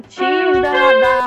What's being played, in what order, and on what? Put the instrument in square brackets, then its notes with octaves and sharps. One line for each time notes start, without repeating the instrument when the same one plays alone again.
[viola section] F#4
C5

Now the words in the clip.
tios da, da